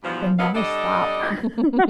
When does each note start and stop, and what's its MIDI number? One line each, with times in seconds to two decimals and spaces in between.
0.03 0.28 40
0.03 0.28 43
0.03 0.28 47
0.03 0.28 53
0.39 0.48 48
0.39 0.48 54
0.39 0.48 58
0.39 0.48 59
0.39 0.48 75
0.39 0.48 77
0.55 1.34 55
0.55 1.34 62
0.55 1.34 69
0.55 1.34 74
0.55 1.34 75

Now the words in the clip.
it never stopped.